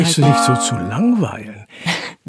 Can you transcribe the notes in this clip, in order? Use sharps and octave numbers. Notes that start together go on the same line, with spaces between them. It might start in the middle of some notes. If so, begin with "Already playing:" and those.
A#3 C#4 D5